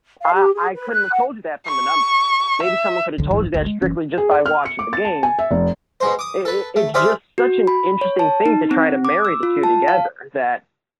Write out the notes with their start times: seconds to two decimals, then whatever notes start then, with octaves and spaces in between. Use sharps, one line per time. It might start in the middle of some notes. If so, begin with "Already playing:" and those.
0.21 F5
0.34 G4
0.54 G#4
0.74 B4
0.90 F#6
1.11 F#5
1.67 C#6
2.63 E5
3.18 E1 B1 D3
3.31 D1 B1 G#2 E3
3.54 G#1 D2
3.66 G#3
3.82 F#1 E3 C#4
4.18 G#4
4.31 D5
4.46 F6
4.65 C#7
4.79 D6
4.93 A6
5.05 A5
5.23 G#5
5.39 E5
5.51 F1
6.00 B2 G#3 C5
6.19 D6 D#6
6.45 A4 B4
6.76 A3
6.94 G4 G#4 C5 D5 E5 F5
7.38 F#4
7.67 B5
8.01 C#5
8.19 A5
8.46 D#4
8.71 C4
9.05 D6
9.25 E6
9.43 F4
9.63 A5
9.88 F5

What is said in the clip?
I, I couldn't have told you that from the numbers maybe someone could have told you that strictly just by watching the game. It, it's just such an interesting thing to try to marry the two together that,